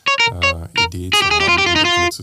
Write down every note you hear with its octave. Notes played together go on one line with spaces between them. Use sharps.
C#5
A#4
C#5
A#4
G#4
G4
G#4
G4
F4
G4
F4
D#4
F4